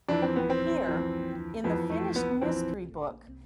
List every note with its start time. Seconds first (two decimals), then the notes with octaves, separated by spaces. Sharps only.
0.08 F2 E3 D4
0.22 C4
0.36 B3
0.50 C4
0.86 F2 E3
1.64 F2 E3 B3
1.90 A3
2.16 B3
2.41 F2 E3 C4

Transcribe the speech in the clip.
Here, in the finished mystery book,